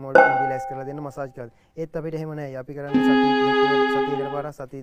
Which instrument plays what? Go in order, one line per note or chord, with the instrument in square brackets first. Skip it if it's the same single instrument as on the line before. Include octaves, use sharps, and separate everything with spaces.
[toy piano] C5 G5
[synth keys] C4 A5 [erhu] G#4